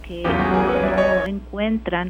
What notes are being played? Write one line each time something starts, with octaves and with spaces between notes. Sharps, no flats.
E2 C#3 F#3 A3 F4 G4
F#4 G#4
G#4 A#4
B4 C#5
D5 E5
C#5 D#5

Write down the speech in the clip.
que no, no encuentran